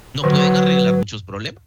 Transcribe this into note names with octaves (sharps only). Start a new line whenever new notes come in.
D3 F#3 B4